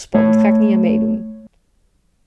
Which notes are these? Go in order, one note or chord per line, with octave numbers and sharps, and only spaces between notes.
A3 C#5